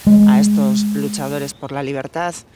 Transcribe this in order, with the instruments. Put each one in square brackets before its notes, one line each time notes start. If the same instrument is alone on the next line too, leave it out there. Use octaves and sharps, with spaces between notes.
[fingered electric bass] G#3